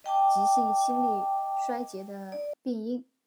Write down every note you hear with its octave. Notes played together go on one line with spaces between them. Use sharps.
D#5 G5 A5 D6
D5